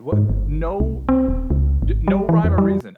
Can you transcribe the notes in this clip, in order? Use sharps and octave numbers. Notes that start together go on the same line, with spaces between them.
G#2
G1
C2
C4
D#1
C#2
G#1
G3
E3
F2
G3